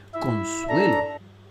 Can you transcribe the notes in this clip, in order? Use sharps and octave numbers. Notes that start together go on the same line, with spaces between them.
E4 E5
D4 A4 A#5